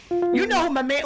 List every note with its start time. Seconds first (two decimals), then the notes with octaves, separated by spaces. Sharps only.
0.11 F4
0.22 F4
0.34 B3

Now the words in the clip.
You know who my man?